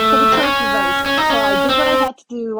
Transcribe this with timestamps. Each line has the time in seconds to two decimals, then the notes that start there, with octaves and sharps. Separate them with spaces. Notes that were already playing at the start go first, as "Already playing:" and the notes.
Already playing: A3
0.32 C4
0.43 C#4
1.06 C#4
1.18 D#4
1.30 C#4
1.69 C4